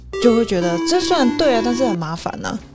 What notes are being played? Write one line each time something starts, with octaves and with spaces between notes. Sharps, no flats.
G4
A4
E4
F#4
E4
D4
E4
F#4
E4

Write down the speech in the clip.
就会觉得这虽然对啊，但是很麻烦呐，